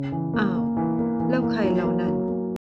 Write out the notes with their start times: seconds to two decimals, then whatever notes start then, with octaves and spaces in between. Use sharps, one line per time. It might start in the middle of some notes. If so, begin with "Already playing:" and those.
Already playing: C#3
0.12 E3
0.33 A#3
0.55 A#3
0.77 E3
0.99 A#3
1.20 E3
1.42 A#3
1.64 F#3
1.84 A#3
2.07 F#3
2.28 A#3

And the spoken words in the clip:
อ้าวแล้วใครเหล่านั้น